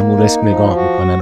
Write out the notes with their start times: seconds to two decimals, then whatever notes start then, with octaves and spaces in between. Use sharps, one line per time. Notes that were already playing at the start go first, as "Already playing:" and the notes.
Already playing: A#3
0.17 D#4
0.46 F3
0.76 F#4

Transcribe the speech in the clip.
اسم نگاه می‌کنند.